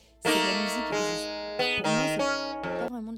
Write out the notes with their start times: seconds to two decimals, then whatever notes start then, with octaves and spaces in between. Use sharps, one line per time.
0.25 A3 A#3 D#4
0.92 G#3
1.59 B3
1.84 D#3 D#4
2.19 C#4
2.63 F2